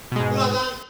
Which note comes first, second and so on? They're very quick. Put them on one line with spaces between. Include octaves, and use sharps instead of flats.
B2 G#3 G#2